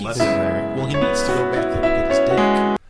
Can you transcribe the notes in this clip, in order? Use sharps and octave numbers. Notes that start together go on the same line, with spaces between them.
F#2 C#3 G#3 B3 E4 E5
C#5
B3 B4
F#4
E4
E4 E5
C#4 C#5
F#4
G#3 G#4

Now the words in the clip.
left him there. Well, he needs to go back there to get his dick.